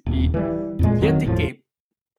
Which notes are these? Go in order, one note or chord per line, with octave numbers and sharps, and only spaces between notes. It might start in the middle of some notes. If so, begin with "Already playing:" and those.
D#1
E3 G3
F2 A#2 G#3
F1 D#3 F#3 C4
E1 A2 F3